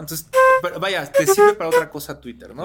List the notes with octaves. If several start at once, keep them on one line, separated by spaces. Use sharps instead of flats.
C5
C#5
G4
G#4
B4